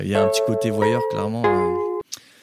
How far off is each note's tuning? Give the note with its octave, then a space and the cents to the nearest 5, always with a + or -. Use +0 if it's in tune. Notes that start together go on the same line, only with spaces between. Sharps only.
A4 +0 C#5 -20 E5 +10
A4 +0 C5 +0 A#5 +45
F4 +40 G#4 +0 C6 -25